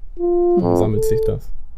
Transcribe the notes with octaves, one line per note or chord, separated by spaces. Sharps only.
F4
F2
A4